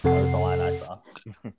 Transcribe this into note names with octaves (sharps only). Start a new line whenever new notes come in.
F2 C3 A4 F#5 C7